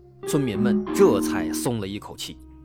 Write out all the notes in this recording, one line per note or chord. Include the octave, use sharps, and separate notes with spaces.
G4 G#4
G#3 F#4
A#3 D#4 F4 G4 C6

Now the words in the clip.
村民们这才松了一口气，